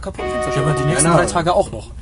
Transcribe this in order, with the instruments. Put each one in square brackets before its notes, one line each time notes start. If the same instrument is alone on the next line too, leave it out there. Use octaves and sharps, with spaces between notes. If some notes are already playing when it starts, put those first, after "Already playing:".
[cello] F#4 D#5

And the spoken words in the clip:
kaputten Ja, Fensterscheibe. aber die nächsten Ja, na. drei Tage auch noch.